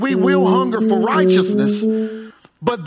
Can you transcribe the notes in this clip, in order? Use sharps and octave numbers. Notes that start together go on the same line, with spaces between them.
F#3
A3
F#3
G#3
A3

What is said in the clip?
we will hunger for righteousness but